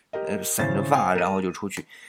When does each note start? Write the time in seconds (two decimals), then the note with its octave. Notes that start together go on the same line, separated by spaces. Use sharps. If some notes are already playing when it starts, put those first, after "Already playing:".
0.13 G4 A#4 D#5
0.59 G#1 C#3 C#4 E4 C5 A6
0.94 C5 F5 G5 G#5
1.15 A#4 D#7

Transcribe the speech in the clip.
呃，散着发然后就出去。